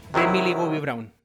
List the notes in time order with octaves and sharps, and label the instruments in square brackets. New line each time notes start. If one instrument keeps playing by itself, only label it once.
[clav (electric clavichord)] C3 D#3 F#3 E4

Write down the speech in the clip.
de Millie Bobby Brown.